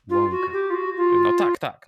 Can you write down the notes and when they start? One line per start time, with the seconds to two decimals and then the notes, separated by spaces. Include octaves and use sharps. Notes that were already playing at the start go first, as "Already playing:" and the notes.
0.10 F4
0.31 F#4
0.53 G4
0.70 F4
0.75 F#4
0.97 F4